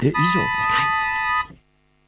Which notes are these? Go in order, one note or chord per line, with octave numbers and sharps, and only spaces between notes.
A5 B5 D#6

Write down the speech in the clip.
え以上？はい